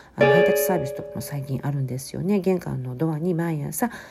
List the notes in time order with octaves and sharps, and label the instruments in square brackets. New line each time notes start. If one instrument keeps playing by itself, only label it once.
[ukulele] G#4 C#5 D5